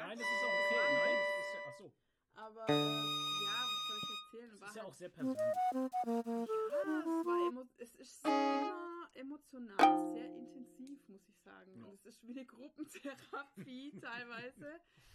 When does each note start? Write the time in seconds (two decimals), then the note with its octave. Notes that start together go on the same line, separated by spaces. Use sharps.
0.21 D5 B5
2.69 D3 D#6
5.20 C4
5.37 D#5
5.55 F#5
5.73 C4
5.93 F#5
6.05 A#3
6.25 A#3
6.48 A4
6.71 D5
6.85 D#4
7.04 E4
7.25 F4
8.25 C#4 D#4 G#4
9.79 F3 D#4 G5